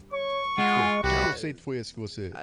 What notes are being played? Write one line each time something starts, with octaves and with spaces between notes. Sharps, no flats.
C#5 C#6
G#3 F4 F#5
C2 F#4 G4 B4